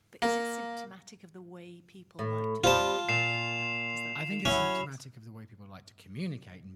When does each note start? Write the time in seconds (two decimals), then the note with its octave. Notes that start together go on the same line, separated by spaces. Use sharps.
0.22 A#3
2.19 A2
2.64 F3 G3 C4 F4 A5
3.09 A#2 C7 E7 F7
4.45 F#3 C#4 E4